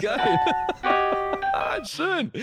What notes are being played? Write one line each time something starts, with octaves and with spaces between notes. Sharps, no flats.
F#4 A5 B5
F#4 G4 C#5 D#5
G5
D#5 E5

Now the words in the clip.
geil! ah, schön!